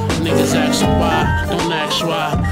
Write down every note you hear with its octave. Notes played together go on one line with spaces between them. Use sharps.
D#2 E3
B3 G4 G#4 A#4 B4 C#5
B3 C#4 E5 F5
G#3 C4 A4 D#5 G5
A#2 E4 F#4 A5 E6 A6
A#5 G6